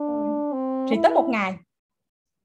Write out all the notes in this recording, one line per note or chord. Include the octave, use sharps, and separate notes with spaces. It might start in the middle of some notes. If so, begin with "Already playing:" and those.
Already playing: D4
C4
E4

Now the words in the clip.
thì tới một ngày